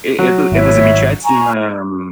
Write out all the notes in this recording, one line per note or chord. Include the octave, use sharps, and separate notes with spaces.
F#3
G#1 E4 C#5 E5
G#5 A#5 C#6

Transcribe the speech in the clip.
это, это замечательно.